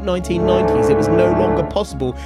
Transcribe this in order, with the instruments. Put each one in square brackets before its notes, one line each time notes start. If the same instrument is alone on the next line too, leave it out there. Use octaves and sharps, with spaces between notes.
[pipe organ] G#2 D3 E3 A3